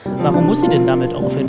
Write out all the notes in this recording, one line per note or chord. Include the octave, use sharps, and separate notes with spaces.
C3 G3 A#3 G4 A#4
F3
D4
D4
D3 F3 D4 F4 A#4 F5
C3 G3 A#3 G4 D5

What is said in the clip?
Warum muss sie denn damit aufhören?